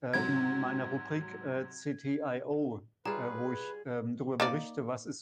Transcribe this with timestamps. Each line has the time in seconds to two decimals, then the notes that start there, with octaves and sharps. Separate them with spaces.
0.14 G#2 C3 F#3 G#6
3.06 G3 F4 G#4 B4 A#5
4.40 A#3 D#4 D5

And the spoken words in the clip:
äh, in meiner Rubrik CTIO, wo ich ähm, darüber berichte, was ist